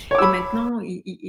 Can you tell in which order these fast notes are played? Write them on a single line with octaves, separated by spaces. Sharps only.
C#5 D6 E6 B5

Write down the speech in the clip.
et maintenant